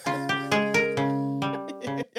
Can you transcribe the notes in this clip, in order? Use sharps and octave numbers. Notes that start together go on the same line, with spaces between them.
C#3 F4
G4
G#3 G#4
A#4
C#3
G3
C#3